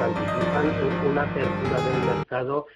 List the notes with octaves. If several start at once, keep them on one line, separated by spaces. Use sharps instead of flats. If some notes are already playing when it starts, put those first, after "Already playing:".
Already playing: G2 F3 A#4 C5
G#1 D5
D#5
G2 F3 D5
A#4
G#1
G2 F3
G#1
G2 F3
D#2 G#4
G#4
D3 G3 G#4
A#4